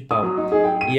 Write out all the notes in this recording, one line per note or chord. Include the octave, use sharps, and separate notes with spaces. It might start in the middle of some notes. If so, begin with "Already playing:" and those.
D#6
F#3
D#4
G#4
G5
D#7